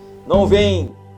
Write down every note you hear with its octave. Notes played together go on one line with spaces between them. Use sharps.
F1 F2 G#3
F#2